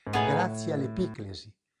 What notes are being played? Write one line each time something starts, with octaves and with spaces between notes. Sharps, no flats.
G#2
A2 B3 D#4 G#4 B4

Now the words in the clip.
grazie all'epiclesi,